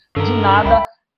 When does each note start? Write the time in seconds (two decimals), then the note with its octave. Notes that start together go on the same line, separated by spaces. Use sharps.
0.16 G2 C#3 A4 A#4
0.65 C#2 E5 G5 B5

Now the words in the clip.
De nada